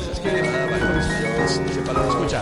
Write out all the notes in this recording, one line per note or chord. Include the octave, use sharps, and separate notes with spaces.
F#2 D#3 F#3 D#4 G#6
A#6
C#7
A#6
G#6
F#2 D#3 A#3 F#6
G#6
A#6
C#7
D#2 C#3 F#3 A#6
C#2 C#3 G#3 C#4 D#6
C#6